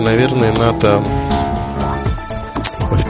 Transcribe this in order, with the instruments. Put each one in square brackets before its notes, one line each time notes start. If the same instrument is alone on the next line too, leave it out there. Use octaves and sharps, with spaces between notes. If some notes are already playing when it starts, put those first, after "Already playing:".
Already playing: [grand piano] E3
C#3
C#2
E3
C#3
C#3
C#2
C#2
C#2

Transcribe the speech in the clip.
наверное, надо в